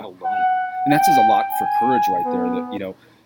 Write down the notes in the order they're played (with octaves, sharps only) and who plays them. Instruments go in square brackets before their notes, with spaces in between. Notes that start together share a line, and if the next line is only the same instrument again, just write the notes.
[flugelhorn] F#5
G5
G#5
B3